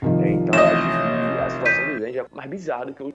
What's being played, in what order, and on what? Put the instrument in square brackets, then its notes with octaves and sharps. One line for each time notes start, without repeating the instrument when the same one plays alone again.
[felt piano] C2 D#3 F3
[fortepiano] A1 D#5 [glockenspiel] E7
[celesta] G6 B6 D#7